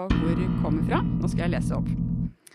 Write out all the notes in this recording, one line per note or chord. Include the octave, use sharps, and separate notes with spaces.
E1 A#1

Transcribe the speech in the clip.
hvor kommer fra. Nå skal jeg lese opp.